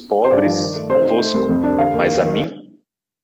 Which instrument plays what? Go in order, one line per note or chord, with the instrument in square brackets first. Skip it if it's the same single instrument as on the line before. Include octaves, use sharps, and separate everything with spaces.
[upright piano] C5
G2 D5
F3
D#3
A3
C3 C5
D#4
A3
C2
F2
D4
D3 F5
D#2
D#3
D#3